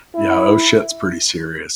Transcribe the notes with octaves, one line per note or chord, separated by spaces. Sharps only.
E4